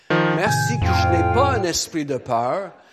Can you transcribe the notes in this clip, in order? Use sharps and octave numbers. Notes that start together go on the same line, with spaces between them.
D#3 F3
A2 C3 D#3 G#5 G6
F2 A2 F4 G5